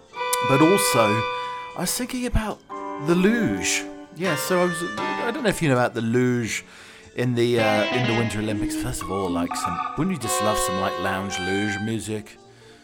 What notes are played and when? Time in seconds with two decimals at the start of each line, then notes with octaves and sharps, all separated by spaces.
0.15 B4 D6
2.70 G3 D4 C6
3.42 F#5
4.24 A#4 C5 D5 A#5
4.97 G3 D4 D#4
7.59 C4
7.76 E4
7.92 B3
8.04 G#3
8.50 D#4
9.01 C#6
9.29 C4
9.51 F#5 A5 D6 D#6
10.22 F#4 C5
11.30 G5